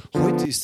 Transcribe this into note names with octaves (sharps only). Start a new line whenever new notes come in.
D3 F3 B3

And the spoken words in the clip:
Heute ist